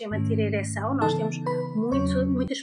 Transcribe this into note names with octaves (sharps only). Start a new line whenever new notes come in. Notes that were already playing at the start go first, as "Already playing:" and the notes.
G#2 D#3 A3 C#4
C#3 E3 B3 D#4 A4 A5
B4 B5
E2 C#3 F#3 C#4 C#5 C#6